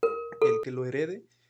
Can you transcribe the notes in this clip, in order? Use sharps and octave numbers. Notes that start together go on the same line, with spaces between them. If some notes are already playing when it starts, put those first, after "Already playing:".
A#4
A4